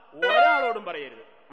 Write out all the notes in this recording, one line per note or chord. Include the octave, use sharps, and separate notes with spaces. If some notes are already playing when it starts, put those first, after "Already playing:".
B4
D#5
F5